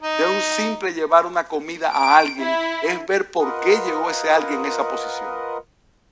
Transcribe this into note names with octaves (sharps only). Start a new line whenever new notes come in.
D#4
D7
E4
F4 A#4 B4 D#5 F#5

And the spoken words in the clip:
de un simple llevar una comida a alguien, es ver por qué llegó ese alguien en esa posición.